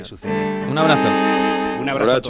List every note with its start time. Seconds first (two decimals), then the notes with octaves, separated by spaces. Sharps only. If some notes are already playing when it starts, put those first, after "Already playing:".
0.24 D3 G3 A3
0.76 G3 C4 D#4 G#4 A4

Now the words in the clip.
qué sucede. Un abrazo. Un abrazo a Abrazo.